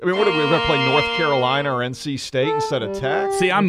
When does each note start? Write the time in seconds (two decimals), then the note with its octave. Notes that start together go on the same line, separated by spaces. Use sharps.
0.14 A#3 C6
2.42 A4
2.78 G3
3.02 G4
3.52 D#3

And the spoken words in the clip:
I mean, what are we we're going to play North Carolina or NC State instead of Tech? See, I'm